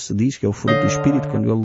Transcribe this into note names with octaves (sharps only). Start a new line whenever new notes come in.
D3 C#5 D#5 F5